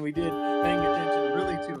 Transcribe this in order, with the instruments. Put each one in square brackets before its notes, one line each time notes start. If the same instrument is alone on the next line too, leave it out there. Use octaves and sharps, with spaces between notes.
[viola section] D4 G#4 D5 G5